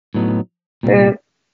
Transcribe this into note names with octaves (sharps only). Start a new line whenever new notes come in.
A2 F#3 B3 D#4
C2 A#2 G3